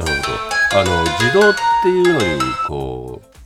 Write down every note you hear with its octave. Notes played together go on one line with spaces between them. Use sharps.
G5
A3
G#5
F4
B4
F4
G#4
F#6
A#5
G#4
C5
E6